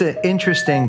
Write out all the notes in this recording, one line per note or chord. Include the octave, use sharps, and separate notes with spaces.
D#5
A6
F#5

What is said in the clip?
an interesting